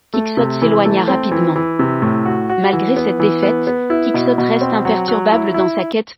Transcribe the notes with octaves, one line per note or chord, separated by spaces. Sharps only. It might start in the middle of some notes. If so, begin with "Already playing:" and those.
A3
C3
E3
A3
C4
E3
E3
C3
A2
F#4
F#4
E3
B3
E3
B3
B3
E4
B2
B2
C4
F#3
F#3
E4
E4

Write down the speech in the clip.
Quixote s'éloigna rapidement. Malgré cette défaite, Quixote reste imperturbable dans sa quête